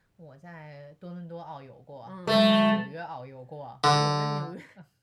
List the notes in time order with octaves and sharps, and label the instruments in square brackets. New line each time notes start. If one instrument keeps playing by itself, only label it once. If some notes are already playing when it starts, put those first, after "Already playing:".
[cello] F#3 G#3 [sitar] A3
[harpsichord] D3